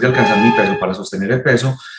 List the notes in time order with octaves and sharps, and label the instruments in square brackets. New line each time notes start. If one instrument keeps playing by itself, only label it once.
[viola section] G#4 G#5 A5